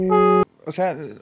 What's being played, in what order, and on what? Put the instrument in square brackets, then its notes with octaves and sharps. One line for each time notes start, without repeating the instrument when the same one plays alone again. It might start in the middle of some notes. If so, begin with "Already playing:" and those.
Already playing: [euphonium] F#3
[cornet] G#4